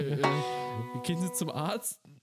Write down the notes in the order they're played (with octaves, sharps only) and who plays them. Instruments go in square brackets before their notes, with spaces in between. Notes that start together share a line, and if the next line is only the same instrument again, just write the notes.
[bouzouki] B3 [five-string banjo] F#4 A#5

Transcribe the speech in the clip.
äh, gehen Sie zum Arzt?